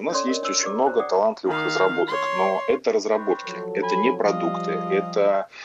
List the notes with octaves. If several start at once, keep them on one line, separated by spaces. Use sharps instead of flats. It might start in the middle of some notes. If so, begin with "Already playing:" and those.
C#4 A4 C#5 D5 C6
A#4 D#5
D4 C#5 E6
G4 D5 D6
C5 A#5
D5 F#5 G5 D6 D#6
D#3 F5
C#5 C6
C4 B4 C#5
F3 F#3 A4
G#5 B5
F3 G3 D#5 F5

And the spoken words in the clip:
У нас есть очень много талантливых разработок, но это разработки, это не продукты, это